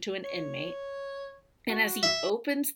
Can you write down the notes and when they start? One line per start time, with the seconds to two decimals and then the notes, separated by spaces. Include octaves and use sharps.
0.24 C#5
1.69 F#4
2.03 E5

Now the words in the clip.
to an inmate, and as he opens